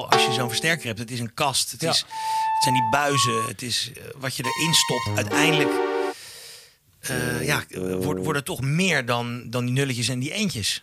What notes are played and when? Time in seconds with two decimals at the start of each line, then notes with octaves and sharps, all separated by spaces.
0.12 A3 F#4 G4
2.12 A5
3.10 C#6
4.44 A#5 C6 A#6 C#7
5.06 G#2
5.30 D4 F#4 G4 A#4
7.11 D#2
7.76 F#2